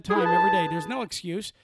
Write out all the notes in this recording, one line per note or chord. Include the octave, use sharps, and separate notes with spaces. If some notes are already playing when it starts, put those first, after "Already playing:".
G#4
E4
B4
A5